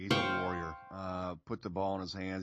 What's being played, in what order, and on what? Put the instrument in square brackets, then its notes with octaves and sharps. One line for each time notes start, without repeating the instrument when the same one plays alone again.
[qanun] C5 F5 G5 C#6